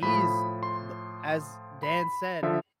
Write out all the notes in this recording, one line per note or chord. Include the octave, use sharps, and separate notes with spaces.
A2 F3 B5
C6
B5
D3 F3 E5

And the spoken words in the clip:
He's as Dan said,